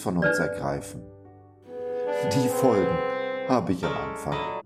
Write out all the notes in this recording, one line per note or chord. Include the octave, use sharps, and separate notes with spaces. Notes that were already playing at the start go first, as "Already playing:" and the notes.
D4 B4 D5
B3 G#4
D4
C4
G#3 C#4 A4 A#4 D5 E5
A#2 F#3 E4 A4 D5 D#5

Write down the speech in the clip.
von uns ergreifen die Folgen habe ich am Anfang